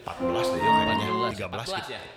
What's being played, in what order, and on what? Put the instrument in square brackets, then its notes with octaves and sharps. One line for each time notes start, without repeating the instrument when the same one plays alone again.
[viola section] F3 C4
D#3 A3 C#4 A#5
F#3 C6